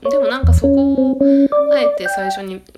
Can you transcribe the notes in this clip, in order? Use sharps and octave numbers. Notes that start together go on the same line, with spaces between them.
C#5
E2
C#4
C4
C#4
D5
G5